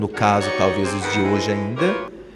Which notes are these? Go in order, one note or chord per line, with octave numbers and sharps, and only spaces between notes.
C3 F#3 D4 F#4 G#4 A#4
D#4 F#4 G4 C#5 D5 E5
C3 G#4 C5
F2 D#3 G#3 B4 F#5
E3 G#3 A3 C4 E4
E4 F4 G4 A#4 B4 C#5